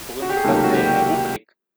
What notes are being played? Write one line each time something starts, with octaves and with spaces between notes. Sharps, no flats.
F#4
G4
G#4
C#2 C3 D#3 F#3 A#3 A4
G4
F#4
G4